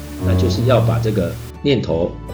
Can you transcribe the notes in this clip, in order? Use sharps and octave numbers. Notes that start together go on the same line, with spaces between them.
F#2
A#2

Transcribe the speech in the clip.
那就是要把这个念头